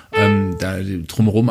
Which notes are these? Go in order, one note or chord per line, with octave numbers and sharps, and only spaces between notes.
A4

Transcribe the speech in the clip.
ähm, da drumherum.